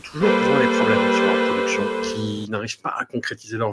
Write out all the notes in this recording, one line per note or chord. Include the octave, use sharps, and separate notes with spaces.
G3 A#3 A4 B4 C5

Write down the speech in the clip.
toujours plus ou moins des problèmes sur leur production, qui n'arrivent pas à concrétiser leur